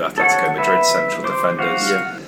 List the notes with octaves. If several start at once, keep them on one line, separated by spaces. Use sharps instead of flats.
A4 C#5 F#5
B4 E5
C5 D6
F#4 F5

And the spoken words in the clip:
Atletico Madrid central defenders. Yeah.